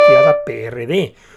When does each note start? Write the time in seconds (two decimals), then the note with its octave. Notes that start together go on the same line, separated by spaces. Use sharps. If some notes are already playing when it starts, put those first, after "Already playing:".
Already playing: D5